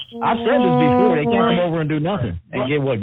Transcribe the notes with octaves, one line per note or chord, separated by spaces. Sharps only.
A#3
B3
A#3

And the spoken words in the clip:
I've said this before. They can't come over and do nothing and get what?